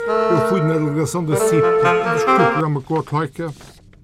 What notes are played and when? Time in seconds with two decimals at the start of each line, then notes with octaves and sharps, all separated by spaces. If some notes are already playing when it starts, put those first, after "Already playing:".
Already playing: A#4
0.08 A3
1.31 G3 A#4
1.39 A3 A4
1.62 F3
1.84 F3
2.05 A#3 A#4
2.17 A4
2.27 C4 G4
2.39 A#3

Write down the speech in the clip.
Eu fui na delegação da CIP discutir o programa com a Troika.